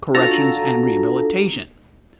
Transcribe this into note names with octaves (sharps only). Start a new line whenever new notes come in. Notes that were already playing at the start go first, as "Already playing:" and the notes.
D4 F4 F#4 A4 A5 A#5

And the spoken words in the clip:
Corrections and Rehabilitation.